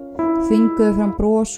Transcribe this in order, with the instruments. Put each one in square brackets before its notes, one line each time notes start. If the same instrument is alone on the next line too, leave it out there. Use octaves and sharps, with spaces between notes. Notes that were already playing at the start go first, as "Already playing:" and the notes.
[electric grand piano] E4